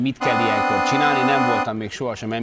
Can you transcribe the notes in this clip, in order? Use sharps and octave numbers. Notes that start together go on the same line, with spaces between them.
B3 C4 D4 C6 D#6 F#6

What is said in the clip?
mit kell ilyenkor csinálni, nem voltam még sohasem